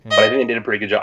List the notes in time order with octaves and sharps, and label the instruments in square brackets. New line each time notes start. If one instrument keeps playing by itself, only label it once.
[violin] D#5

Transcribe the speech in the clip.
yeah. But I think they did a pretty good job.